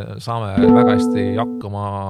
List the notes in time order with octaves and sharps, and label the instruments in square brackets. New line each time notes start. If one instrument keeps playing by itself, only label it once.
[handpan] B3
A4
B3